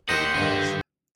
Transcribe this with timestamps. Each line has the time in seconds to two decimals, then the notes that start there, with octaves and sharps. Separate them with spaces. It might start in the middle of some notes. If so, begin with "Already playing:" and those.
0.09 G4 A#4 C5 D#5 F#5
0.35 G2 D3 D#3